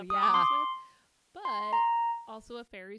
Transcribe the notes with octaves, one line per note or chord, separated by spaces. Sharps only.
D#6
D6
C6
C6
A#5